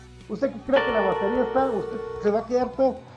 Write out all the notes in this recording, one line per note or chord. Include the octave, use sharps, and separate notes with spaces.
F#4 A4 A#4 D5 A5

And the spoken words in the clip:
¿Usted cree que la mascarilla está? Usted se va a quedar todo,